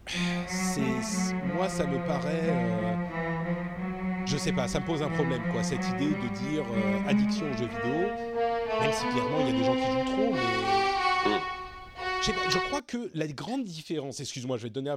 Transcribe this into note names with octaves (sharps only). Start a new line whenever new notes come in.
F3
F#3
A3
F#3
F3
F3
F3
E3
F3
F#3
F#3
E3
F3
F#3
G3
G3
G3
G#3
A3
A#3
A#3
A3
B3
C4
F#4
G4
F#4
F#4
F#4